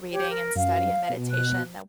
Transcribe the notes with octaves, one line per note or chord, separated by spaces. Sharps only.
G4 C#5 G5
A#4
F#2 F5
B2
F#6